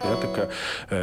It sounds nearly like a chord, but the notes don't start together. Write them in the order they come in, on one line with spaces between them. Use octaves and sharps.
B3 E4 F#3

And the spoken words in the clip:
Ja, tā, ka,